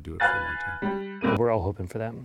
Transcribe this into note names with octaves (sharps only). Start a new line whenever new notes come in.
B4 F5 G#5 F#6 A6
G3
G2 C3 A#3 D#7